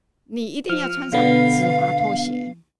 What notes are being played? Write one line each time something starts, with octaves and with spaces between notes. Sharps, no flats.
F3 F6
B2 D3 B3 F5